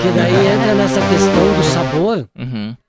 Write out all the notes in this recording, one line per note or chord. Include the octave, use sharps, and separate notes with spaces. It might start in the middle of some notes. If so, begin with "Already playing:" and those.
Already playing: A#2
C3
G2 G3
D#2 D#3
C3